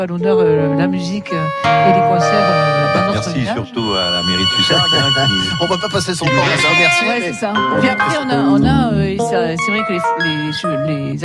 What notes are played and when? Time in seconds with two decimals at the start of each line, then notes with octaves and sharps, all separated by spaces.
0.21 A4
0.57 C#4
1.30 C#5
1.64 A#2 D#3 A#3
2.21 D5 D#5 G5
3.80 C#6 F#6
6.27 C5
6.43 C#3
6.59 F4
7.55 C3 C6 F#6 G7
7.72 G#2 C5
7.84 C7
8.00 G#5 C6 C#6 D#6 G6
8.32 C#3
8.63 D#2
9.19 A#3
9.59 C#6
9.79 E5
10.04 A#4
10.20 G#6
10.64 D#5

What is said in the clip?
à l'honneur euh, la musique euh, et les concerts euh, Ah bah, dans notre merci village. surtout à la mairie de Sussargues. hein, qui, on va pas passer son temps à se hein. remercier. Ouais, c'est ça. on Puis après, on c'est a, on a, euh, et ça- c'est vrai que les, les, les